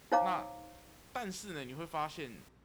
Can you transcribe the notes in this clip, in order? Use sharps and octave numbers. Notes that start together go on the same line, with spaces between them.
D#4 C5 C#5 F5 A#5 D6